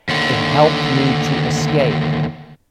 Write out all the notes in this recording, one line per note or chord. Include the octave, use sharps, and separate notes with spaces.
D#2 D3